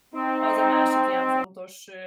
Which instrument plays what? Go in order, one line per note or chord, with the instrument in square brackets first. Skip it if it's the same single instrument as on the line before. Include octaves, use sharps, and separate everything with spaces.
[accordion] C4 [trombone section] D#4